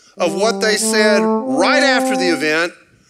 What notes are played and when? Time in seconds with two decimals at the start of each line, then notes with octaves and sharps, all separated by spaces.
0.20 G3
0.81 A3
1.42 C4